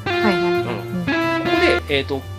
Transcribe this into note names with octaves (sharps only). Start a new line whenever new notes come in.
G4
F4
C#4
E4
F4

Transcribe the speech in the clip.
はいはいはい。ここで、えっ、と、